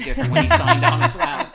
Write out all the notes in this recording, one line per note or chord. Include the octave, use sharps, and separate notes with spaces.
B2
D#3
E2
F#2
A#2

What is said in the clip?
different when he signed on as well.